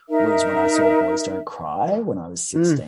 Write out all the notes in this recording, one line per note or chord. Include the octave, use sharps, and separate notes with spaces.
D#4 A#4 E5